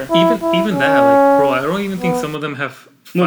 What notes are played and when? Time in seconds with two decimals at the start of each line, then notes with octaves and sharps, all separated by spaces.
0.11 E4
0.42 E4
0.72 C#4
1.99 B3